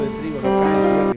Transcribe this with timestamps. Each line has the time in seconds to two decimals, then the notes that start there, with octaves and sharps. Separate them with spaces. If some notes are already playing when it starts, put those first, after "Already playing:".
Already playing: G3 A3
0.44 G3 C4
0.64 D#4
0.75 G4
0.84 F4